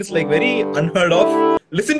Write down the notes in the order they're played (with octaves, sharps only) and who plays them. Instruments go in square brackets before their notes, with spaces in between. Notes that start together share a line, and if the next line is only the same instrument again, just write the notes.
[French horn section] G2 D3 G3
D3 A3 E4 G4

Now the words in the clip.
is like very unheard of. Listen